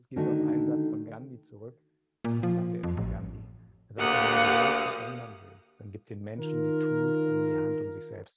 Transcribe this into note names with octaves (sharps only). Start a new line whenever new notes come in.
D3 D#3 A3 D4 F#4
A#2
F3
F2
A1
D2 A#3 G4 F5 F#5 D#6
D#3 F4 A#4